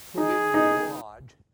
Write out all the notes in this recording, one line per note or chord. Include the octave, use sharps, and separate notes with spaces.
D#4 G#4
D#4